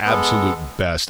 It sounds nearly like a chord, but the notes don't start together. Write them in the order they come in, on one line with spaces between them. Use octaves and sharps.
B3 G#3 A4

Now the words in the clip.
absolute best.